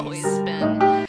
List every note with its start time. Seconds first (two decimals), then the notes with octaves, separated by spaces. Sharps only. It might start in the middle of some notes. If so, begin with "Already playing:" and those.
Already playing: D3
0.24 G3 A#4
0.61 A2 D#4
0.81 G4